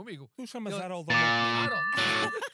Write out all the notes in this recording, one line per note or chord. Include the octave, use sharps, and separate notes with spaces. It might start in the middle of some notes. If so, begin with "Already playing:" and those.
A#2 D6 A6
A2 F#3